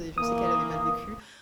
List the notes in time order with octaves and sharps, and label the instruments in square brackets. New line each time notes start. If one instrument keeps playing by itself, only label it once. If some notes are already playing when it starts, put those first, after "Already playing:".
[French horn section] E3 A#3 [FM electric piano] D#6